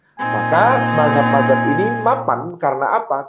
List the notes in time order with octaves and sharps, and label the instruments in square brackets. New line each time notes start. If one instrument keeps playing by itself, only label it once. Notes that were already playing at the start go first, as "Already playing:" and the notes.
[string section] A#2 [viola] C4 D#4 [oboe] G#5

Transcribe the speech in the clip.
Maka madhab-madhab ini mapan karena apa?